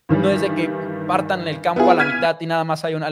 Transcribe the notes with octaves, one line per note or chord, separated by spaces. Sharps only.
G2 D#3 E3 G3
B3 E4 F4 G#4
F6 G#6 B6 D#7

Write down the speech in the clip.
No es de que partan el campo a la mitad y nada más hay una